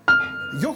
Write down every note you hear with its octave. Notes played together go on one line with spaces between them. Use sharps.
F6